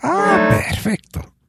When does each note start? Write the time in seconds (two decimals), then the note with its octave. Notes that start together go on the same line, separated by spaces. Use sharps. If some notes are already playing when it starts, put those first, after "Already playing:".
0.12 G3
0.17 D3
0.21 F#3
0.26 D#4
0.30 A3